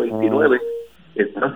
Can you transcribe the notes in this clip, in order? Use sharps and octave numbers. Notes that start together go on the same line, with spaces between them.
A2
A#4